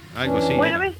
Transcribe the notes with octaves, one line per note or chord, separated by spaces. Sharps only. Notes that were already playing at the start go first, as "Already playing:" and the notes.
E3 C#4 D4